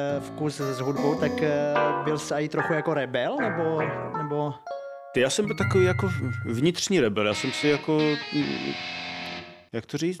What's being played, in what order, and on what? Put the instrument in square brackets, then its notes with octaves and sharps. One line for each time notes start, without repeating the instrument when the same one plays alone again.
[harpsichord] A1
D4 D5 D#5
A3 B3 C4 D#4
F#2 B3
[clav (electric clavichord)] A#3 D4 F4 G4 B4
D#2
G4 A#4 G#5 A5
A#1 A2 E3 G5
E2 B2 F#3 A3
A4
[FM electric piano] C#5 F5
D#3 C#7
G2 B2 F6 B6 C7
[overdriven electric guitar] F#3 D#4
A#3
G#4
F2 F#4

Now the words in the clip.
vkus s hudbou, tak uh, byl jsi i trochu jako rebel, nebo, nebo... Ty, já jsem byl takový jako vnitřní rebel, já jsem si jako mm, jak to říct?